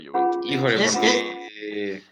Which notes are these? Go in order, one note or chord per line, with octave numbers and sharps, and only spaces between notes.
C#4 F4 G#4 B4 F#5
C#4 F4 G#4 B4 F#5